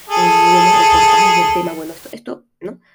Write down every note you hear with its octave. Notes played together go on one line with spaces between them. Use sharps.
G#4 A4